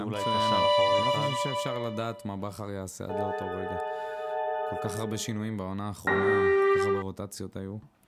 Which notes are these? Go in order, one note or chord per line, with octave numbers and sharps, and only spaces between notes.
D5 B5
G#4 A4 D#5 F#5 A5
G4 A#6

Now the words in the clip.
אולי מצוינת. קשר אחורי אני לא אחד. חושב שאפשר לדעת מה בכר יעשה עד לאותו רגע. כל כך הרבה שינויים בעונה האחרונה, כל כך הרבה רוטציות היו.